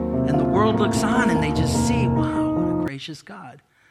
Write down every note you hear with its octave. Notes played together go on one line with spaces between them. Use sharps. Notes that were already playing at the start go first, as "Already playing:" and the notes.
Already playing: D#2 F#3 C4
C3
F4
A2
A#3
A1
A#3
D#2
F1
A#3
F1
D#4
D#4
F3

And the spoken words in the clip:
And the world looks on and they just see, wow, what a gracious God.